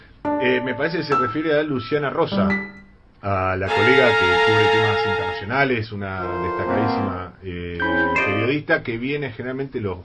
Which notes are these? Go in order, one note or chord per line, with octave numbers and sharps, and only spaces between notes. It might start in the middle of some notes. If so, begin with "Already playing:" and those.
D4
E6
G3
B6
A4 F5 G#5 A#5
D3 E3 F3 A#4 C5
B2 A#3 C4
C4 C#4 E4 B5 G6
F2 G4 C5 D5 D#5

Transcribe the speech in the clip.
Eh, me parece que se refiere a Luciana Rosa, a la colega que cubre temas internacionales, una destacadísima eh, periodista que viene generalmente los